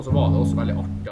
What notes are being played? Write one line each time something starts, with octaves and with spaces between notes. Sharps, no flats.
F#2 D#3 G#3 C#4